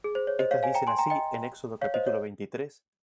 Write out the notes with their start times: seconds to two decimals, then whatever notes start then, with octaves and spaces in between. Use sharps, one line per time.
0.04 G#4
0.15 C5
0.27 C#5
0.39 C5 D#5
0.51 C#5 F5
0.63 F5 G#5
0.75 G5 A#5
0.87 G#5 C6
0.99 G5 A#5
1.10 D#5 G5
1.82 C#5 F5
1.94 C5 D#5
2.07 C#5